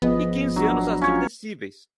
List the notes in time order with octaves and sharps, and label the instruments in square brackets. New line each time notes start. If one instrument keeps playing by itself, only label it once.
[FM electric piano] G#1 G#4 B5 [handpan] F3 D#5 [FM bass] B3
[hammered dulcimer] F#3 [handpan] D4
[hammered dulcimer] C#4 C#5 [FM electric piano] F4